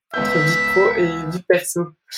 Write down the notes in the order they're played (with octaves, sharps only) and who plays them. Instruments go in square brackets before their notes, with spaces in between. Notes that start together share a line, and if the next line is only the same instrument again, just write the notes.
[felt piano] C#2 B3 G6 [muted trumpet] E5